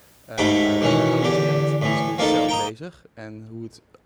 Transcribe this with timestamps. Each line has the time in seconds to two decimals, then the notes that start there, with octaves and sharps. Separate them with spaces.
0.38 D#2 G#2 A3 D#4 G5 B5
0.81 B2 D#3 E3 C#4
1.21 E2 D3 G4
1.82 A2 E3
2.18 F3 A#3 D#4 A4
2.49 G5 A#5 D#6